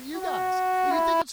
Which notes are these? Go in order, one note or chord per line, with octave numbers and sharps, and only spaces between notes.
F#4
E4